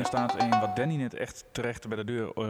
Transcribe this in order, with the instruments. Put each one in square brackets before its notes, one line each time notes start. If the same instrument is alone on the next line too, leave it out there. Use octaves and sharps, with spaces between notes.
[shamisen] F#4
G4
G4
G4
F#4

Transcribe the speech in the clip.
er staat een, wat Danny net echt terecht bij de deur